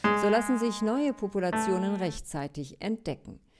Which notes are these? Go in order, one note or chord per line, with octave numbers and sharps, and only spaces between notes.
G#3
A3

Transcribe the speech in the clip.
So lassen sich neue Populationen rechtzeitig entdecken.